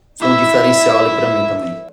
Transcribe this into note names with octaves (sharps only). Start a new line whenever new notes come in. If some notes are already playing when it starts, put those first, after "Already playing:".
E4 E5